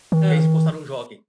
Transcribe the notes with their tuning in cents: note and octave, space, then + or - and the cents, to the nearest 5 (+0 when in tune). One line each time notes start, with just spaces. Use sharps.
D#3 +45